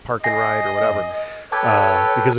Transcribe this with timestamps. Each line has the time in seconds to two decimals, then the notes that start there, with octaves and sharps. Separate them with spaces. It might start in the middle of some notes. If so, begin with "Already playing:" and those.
0.24 D#5 G#5 A#6 C7
1.52 A4 B4 C#5 G5 A5 D6 G#6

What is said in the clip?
park and ride or whatever. Uh, because